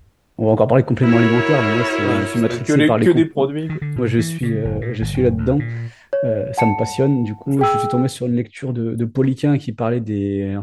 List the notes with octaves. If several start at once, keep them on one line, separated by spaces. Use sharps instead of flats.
E4 F#4 A#4 C#5
D#3
D3
B2
E3
C#3
F#1
A2
G#1
F#1
D2
A#2
C#5
F#5 A5 C#7
G#4 G5 E6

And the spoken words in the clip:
On va encore parler de compléments alimentaires, mais moi, c'est, Ouais, je suis c'est que matrixé les, par les que des produits, quoi. Moi, je suis, euh, je suis là-dedans. Euh, ça me passionne. Du coup, je suis tombé sur une lecture de, de Poliquin qui parlait des, en